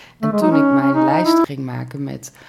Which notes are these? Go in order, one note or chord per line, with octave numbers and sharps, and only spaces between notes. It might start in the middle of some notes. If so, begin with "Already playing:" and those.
A3
G#3
D#4
C#4
C#4
D#4
D#4
E4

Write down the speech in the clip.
En toen ik mijn lijst ging maken met